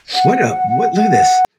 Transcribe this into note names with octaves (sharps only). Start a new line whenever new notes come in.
F#5
F#5